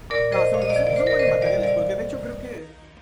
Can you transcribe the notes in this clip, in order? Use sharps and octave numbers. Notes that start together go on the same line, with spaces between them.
A#2 A#4 D5
F3 C5 D#5
A#2 F5
D#5
D5 F5
F3
D5
A#2 C5
A#4 D5
A#2 C5 D#5
G3 D5 F5
G3 D5 F5